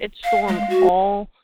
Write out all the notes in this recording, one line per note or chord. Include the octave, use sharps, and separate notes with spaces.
F5
G#3
F#4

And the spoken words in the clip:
It stormed all